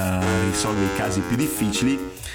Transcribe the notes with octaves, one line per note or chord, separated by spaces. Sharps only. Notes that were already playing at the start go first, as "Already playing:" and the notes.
G#2
A2
G#2
G2
F#2
F2
F#2
G#2
F#2